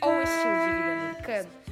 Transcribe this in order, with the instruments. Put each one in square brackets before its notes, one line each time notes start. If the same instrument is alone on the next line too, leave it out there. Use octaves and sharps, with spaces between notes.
[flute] E4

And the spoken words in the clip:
ou estilo de vida americano,